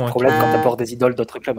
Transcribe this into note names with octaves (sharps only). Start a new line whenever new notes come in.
D#3